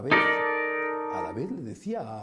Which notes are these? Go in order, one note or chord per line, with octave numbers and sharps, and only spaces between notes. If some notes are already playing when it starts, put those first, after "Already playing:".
D#4 A4 A#4 D5